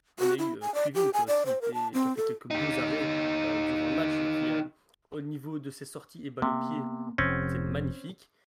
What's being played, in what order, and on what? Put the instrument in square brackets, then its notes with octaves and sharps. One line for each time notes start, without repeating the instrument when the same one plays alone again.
[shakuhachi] F#4
E4
G#5
D5
G4
G#5
D5
C5
A#4
A5
C4
A4
[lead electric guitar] D#4 G4
[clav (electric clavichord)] C3 [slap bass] A#3 B3
[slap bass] F1 [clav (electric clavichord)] C4 C#4